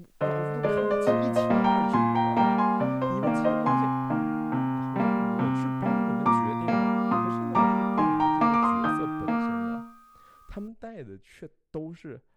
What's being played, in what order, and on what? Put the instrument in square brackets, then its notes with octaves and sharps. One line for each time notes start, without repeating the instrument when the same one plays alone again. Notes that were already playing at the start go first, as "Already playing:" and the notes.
[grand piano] D3 C5 D#5
G#3 D5
C5
D5
A#2 C5 D#5
C5 D#5
G3 A#3
G5 A#5
A#2 G#5 C6
G5 A#5
G3 A#3 G5 A#5
G#5 C6
C3 D5
C5
D#3 A#3 D5
C5 D#5
C3 G#5 C6
D#3 A#3
C3
G3 A#3
C3
G3 A#3
A#2 A#5 D6
G3 A#3
A#2 C6 D#6
G3 A#3 A#5 D6
D#3 G#5 C6
G5 A#5
A#3 A#5 D6
D6
C6 D#6
D#3 D#6 G6
A#3